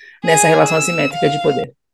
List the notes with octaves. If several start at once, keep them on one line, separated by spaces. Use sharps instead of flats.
G#4 G#5
E6
F5